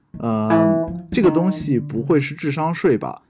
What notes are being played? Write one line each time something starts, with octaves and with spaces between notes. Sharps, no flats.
D#3
E3
F3
E3
D#3
D3
C#3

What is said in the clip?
嗯、这个东西不会是智商税吧？